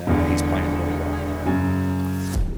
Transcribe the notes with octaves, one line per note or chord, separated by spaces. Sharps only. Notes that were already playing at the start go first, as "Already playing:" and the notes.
E1 E2 D3
F#2 C#3 F#3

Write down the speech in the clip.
uh, he's playing really well.